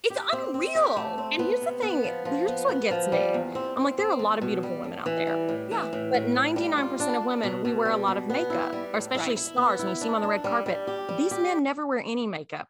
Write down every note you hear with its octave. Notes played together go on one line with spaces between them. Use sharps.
G4
C4
C4
G4
A3
C4
B3
C3
B3
F3
F3
B3
B3
F3
G3
E2
C4
C4
C4
E2
B2
G3
A2
E3
G3
A2
E3
A2
A2
A2
G3
F4
D4
D4
B2
B2
G3
B2
B3
E4
G3
A2
E4
E4
B3
E4
D4
D4
G3
G3
G4
G3
G4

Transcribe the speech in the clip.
It's unreal. And here's the thing. Here's what gets me. I'm like, there are a lot of beautiful women out there. Yeah. But 99% of women, we wear a lot of makeup, or especially Right. stars when you see them on the red carpet. These men never wear any makeup.